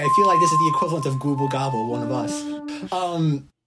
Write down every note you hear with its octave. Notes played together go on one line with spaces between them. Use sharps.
C6
A5
D4